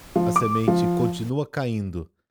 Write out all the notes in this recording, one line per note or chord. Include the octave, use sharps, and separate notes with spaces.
F3
D6
F3